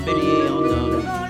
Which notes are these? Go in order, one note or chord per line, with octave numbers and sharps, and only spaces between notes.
D#4 E4 F#4 A#4 D#5 D6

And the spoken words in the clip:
bélier en or. Devant